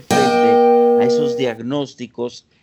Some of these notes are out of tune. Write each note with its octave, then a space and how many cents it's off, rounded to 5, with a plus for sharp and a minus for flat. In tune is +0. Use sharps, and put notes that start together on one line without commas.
A#3 +40 D#5 +0 G5 +0